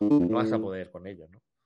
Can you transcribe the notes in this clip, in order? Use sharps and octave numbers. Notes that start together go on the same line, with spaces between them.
G#2
D3
F2
A2